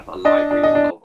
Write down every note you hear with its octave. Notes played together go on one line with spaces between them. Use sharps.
D4 D#5
D4
D#5
D4